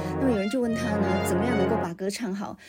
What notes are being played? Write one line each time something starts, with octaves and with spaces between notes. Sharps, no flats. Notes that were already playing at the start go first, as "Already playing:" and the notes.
Already playing: F2 D#3 F#3
F5
F#2 C#3 F3 G#3 D#5
F5
F#5